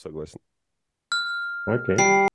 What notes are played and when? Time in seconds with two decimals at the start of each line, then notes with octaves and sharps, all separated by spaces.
1.12 F6
1.98 G3 C7